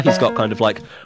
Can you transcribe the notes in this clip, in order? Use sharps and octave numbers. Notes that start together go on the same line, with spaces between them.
F#3 C#5 D#5 E5 A#5
A#3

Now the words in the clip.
He's got kind of like